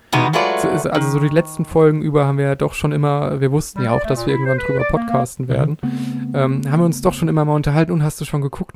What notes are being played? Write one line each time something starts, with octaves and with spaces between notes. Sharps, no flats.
E2 B2 G3 G#3 B3 D#4
F#3 G#3 A3 F4 B4 D5
D#3
G3
D5
A3
A#2
E4
C5
B4
D5
A#3
A#3
C#3 A3 B3 C4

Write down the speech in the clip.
Mhm. Also so die letzten Folgen über haben wir ja doch schon immer, wir wussten ja auch, dass wir irgendwann drüber podcasten werden. Mhm ähm, haben wir uns doch schon immer mal unterhalten und hast du schon geguckt